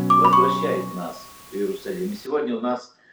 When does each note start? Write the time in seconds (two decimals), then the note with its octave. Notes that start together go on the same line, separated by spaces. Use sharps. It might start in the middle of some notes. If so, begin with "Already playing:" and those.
Already playing: B2 F#3 C#4
0.10 D6
0.25 B5
0.33 C#6